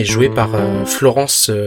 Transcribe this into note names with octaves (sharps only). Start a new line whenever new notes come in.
A2
A2
A2
G3
C4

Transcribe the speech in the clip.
est joué par Florence